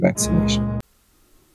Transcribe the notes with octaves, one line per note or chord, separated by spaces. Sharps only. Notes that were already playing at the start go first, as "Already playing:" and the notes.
C#2 A#2 G#3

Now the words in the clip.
vaccination.